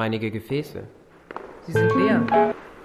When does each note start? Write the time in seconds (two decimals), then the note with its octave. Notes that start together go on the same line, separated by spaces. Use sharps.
1.74 A2 A4 G6
1.91 C4 C#6
2.11 A#3
2.32 G#4 E5 G#5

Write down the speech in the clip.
einige Gefäße. Sie sind leer.